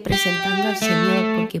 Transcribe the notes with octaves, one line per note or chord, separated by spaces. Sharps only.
G4
A3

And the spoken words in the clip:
presentando al Señor porque